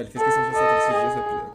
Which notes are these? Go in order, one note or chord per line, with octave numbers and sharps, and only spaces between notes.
A4
A4 D#5
G#4